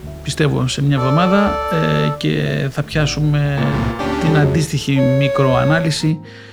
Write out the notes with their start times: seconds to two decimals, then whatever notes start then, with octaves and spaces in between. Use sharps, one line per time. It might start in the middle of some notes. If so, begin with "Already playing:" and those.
0.97 A4 D5
3.58 A#2 B3
3.71 B1 A2 C3
3.99 C#4 D4 G4
4.26 D3 G3
4.41 F2 F#3 G#3
4.98 C#5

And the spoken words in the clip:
πιστεύω σε μια εβδομάδα ε, και θα πιάσουμε την αντίστοιχη μικροανάλυση